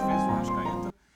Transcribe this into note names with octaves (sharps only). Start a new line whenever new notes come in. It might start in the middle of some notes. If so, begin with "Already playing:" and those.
Already playing: D#3 G3 C4 D#5 G5
G#5
A#2 A#5
C6
F3 A#5